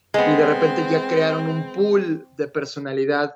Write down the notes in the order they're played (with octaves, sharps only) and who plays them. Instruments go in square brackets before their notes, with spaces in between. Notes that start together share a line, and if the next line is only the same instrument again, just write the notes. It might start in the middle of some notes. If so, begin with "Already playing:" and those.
[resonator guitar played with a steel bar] G#3 B3 [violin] C4